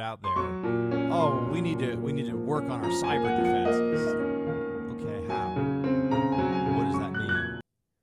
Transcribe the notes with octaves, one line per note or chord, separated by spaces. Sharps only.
C6
F#3 C#6
A#2
C#4
A#2 C6
F#3
A#2
A#3
F3
C#4
F3 A#5
G#5
A#3
F#5
F3
F#5
A#3 D#5
D#3
D#5
C#4
D#3 F5
A#3
D#3
F#3 G#5
C#3
C4
C#3 A#5
G#5
F#3
G#5
C#3
G#5
F#3 C#6
F#6
A#2
F#6
G#6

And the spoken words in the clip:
out there. Oh, we need to we need to work on our cyber defenses. Okay, how? What does that mean?